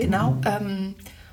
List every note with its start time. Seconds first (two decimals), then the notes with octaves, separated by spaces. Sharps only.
0.03 E2
0.09 G#3
0.15 A2
0.21 D#3
0.27 C3